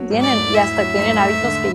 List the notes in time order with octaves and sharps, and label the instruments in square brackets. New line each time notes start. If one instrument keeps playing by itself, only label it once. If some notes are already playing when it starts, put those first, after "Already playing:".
Already playing: [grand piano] F#3
G#2
[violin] D5
[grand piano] A3
[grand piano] E4 [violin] E5
[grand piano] F#3
G#2
A3
D3